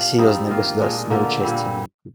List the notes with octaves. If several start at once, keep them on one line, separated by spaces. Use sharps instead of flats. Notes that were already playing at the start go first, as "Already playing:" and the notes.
Already playing: A#2 D4 F4 G4
G2 F3 C4 D#4
D#3 A#3 F4
A#2 G#3 D4
D3 F3 A#3
A#2 G3 C4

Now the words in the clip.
серьезное государственное участие.